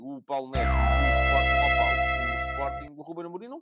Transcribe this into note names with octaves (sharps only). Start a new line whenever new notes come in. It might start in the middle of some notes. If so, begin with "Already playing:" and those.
C2 E5 F5